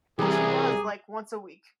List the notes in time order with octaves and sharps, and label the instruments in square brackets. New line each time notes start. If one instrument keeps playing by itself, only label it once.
[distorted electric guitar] C2 [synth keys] E3 G3 [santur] G4 A#5 [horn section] G#4